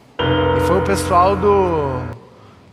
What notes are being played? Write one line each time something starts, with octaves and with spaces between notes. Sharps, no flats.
F1 B1 A#4 B4 F7 G7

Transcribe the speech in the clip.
E foi o pessoal do.